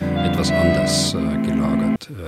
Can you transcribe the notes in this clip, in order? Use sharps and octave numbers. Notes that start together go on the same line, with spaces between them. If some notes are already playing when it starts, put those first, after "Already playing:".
Already playing: F2 D3 G3 B3
F5
E5
C3 E3 A3 C4